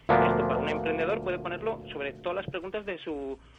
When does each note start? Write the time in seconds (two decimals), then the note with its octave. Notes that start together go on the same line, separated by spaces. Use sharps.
0.09 D2 A#2 F3 A#3 B3 D4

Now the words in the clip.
Esto para un emprendedor puede ponerlo sobre todas las preguntas de su